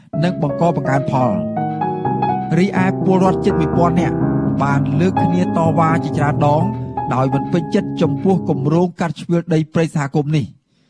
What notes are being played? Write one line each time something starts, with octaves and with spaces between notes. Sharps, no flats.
C#2 E5
F#3
C#5
F#3
E3 D#5
A2
D#5
A2
D#3 F#5
F#3 G#5
C2 G#5
G#5
C2 F#5
F#3
C3
E3
D#2
D#2
C3
E3
C#2
G#1
G#1
G#1
A1 G#5
G#2
A1
C3
E1
E1
C3 A5
E1
G#5
C3
C#2 G#5
C#3
C#2
A1
G#2
F#3